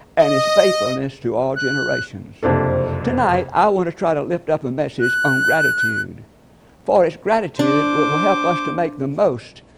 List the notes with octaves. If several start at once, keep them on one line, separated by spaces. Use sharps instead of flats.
D#5
F#6
F#1 F2 C3 D4 A4
F#6
D4 C5 D6